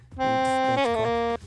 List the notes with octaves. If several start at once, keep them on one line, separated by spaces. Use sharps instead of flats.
C4
C#4
A#3
A3
A#3